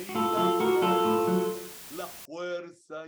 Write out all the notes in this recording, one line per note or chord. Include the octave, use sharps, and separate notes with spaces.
F#4
A2 F4 A4
F#3 F4 A4
A2 F#4 A#4
F#3 F4 A4
A2
F#3